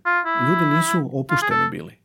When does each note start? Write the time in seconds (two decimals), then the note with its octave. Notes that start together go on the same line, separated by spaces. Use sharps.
0.06 F4
0.26 E4
1.30 F4
1.42 G#4
1.51 A4